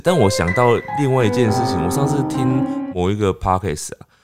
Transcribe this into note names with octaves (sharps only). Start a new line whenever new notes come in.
C5
B6
G#5
B3
F1
D#3
C4
C#4